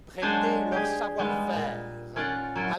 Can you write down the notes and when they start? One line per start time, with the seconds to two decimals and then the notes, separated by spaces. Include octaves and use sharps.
0.22 F#3 G#3 D4 C5 D5 G#5
0.72 G4 G#4
1.19 G3 G#3 B3
1.54 A#2
2.16 C#4 F4 D5 F#5
2.56 F#3 E4 F4